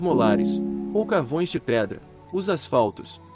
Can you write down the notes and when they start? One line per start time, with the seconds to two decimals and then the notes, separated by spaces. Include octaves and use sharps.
0.10 F3 G#3 C#4 F4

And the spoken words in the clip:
molares, ou carvões de pedra, os asfaltos,